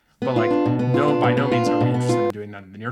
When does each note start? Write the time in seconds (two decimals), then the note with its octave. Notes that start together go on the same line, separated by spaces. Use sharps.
0.22 B3
0.36 F4
0.50 D4
0.66 B2
0.79 B3
0.94 F4
1.08 D4
1.23 B2
1.37 B3
1.52 F4
1.66 D4
1.81 B2
1.94 B3
2.09 F4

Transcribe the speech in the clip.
But like, no, by no means are we interested in doing that in the near